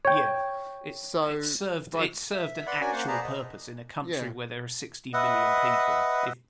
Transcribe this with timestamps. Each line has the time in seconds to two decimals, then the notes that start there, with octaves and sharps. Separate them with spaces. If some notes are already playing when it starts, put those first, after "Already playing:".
0.05 C#5 G5
2.33 E5
2.67 B4 D5 F#5 B5 C6
2.81 C#4 D4 F#4 A#4 D5 G#5
2.92 A#3 C5 F#5
3.07 G#4 B4 C5 D5 A5 A#5
3.24 D#5
5.13 B4 D#5 E5 F#5